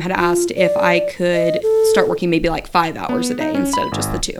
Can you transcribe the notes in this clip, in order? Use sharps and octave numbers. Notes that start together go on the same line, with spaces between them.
F4
D5
D#5
A4
B3
D#4
C#4
B5
G#1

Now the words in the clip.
Had asked if I could start working maybe like five hours a day instead of just the two.